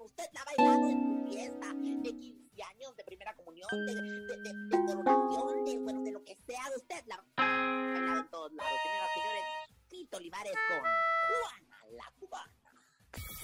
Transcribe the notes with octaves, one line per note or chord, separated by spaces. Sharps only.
B3 C#4 D#4 A5
G#3 G6
F4 F#4 G5
C4 C#4 G#4 G#5 C#6
C4 G#4
D#5 A#5
A4
E5